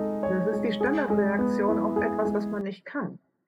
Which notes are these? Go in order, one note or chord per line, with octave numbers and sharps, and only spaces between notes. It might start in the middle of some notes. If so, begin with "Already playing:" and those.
Already playing: G#3 D#4 A4
C#5
G#3
G#4
G#3
B3
E4
G#4
G#3